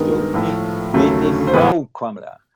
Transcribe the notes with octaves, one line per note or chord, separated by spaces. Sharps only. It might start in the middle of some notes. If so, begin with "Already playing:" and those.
Already playing: G2 D#3 G#3 B3 A#4
A2 F3 A3
D#2 C#3 F#3 A3
C5
A2 E3 G#3 B3 B4